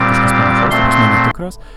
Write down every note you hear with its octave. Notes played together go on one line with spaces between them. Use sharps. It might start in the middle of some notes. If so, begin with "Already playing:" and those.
Already playing: A#2 G3 C4 D6
A#2 A3 C4 C6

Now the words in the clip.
ar kažkas panašaus, ta prasme netikras,